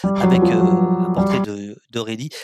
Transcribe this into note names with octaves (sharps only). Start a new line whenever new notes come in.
G3
F#3
F#3
F3
F#3
G3